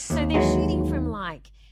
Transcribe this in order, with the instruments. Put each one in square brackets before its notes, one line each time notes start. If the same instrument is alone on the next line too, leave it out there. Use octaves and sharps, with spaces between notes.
[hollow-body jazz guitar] D#2
[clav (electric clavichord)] E3 F#3 G#3